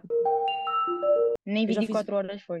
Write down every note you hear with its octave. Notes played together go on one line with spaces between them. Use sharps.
A#4
G5
F7
E6
F4
D5
A#4